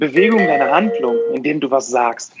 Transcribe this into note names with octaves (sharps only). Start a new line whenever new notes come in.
A#4 A#6
A#6
F5 B6
C#5
A#4
A#4